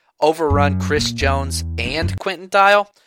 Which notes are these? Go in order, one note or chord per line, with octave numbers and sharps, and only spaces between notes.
F#2
A#2
E2
D4
F#2